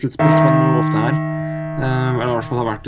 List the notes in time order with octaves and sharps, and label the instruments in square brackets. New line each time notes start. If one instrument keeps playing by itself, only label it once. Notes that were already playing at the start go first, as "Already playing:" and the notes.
[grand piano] D#3 E5